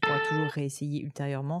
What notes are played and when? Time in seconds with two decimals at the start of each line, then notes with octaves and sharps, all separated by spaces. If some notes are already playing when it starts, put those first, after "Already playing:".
0.03 A4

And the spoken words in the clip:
pourras toujours réessayer ultérieurement.